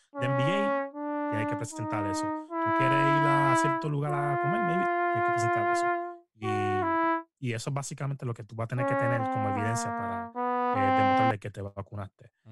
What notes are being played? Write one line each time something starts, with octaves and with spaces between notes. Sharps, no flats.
C#4
D4
D#4
E4
F4
F#4
E4
C#4
C4
A#3
B3
C4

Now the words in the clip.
de NBA, tienes que presentar eso. Tú quieres ir a cierto lugar a comer, maybe, tienes que presentar eso. Y, eso es básicamente lo que tú vas a tener que tener como evidencia para eh, demostrarle que te vacunaste.